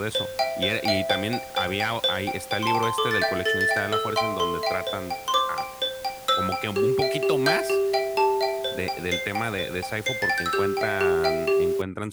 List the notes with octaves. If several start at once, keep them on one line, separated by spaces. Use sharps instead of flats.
C5
E5 G5
C5
E5 G5
C5 G5
G5
C5 G5
G5
C5
G5
C5 G5
C6
A5
G5
C6
A4 D6
A6
E5 G5 G6
A4 A6
A6
E5 G5
G6
A4 E6
E5 G5 C6
A4 C6
E5 G5
C5
G5
C6
C5 D6
G5
C5
G5
C5 E6
G5
G4
E5 G5
G4
E5 G5 G6
G4
E5 G5
G4 A5
E5 G5
C5
G5
C5 C7
G5
C5
G5
C5 C7
A6
G5
G6
E6
G4 G6
E5 G5
G4
E5 G5
G4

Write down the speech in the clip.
de eso. Y, y también había, ahí está el libro este del coleccionista de la fuerza en donde tratan como que un poquito más del tema de, de Saifo porque encuentran, encuentran